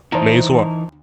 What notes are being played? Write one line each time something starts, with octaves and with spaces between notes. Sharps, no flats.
E3 D#4 E4 C5 A5 A#5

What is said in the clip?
没错，